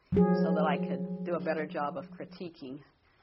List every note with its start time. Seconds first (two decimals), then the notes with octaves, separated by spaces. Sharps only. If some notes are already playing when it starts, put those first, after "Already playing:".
0.12 F3 F#3 G#4